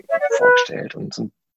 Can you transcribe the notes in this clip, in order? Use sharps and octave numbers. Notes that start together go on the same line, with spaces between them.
C#5 E5
D5 F#5
A#4 C#5
B4